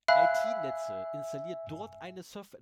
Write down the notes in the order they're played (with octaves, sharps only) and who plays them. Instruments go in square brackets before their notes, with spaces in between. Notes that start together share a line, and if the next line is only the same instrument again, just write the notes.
[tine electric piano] E5 G#5 [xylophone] F5 B5 F#6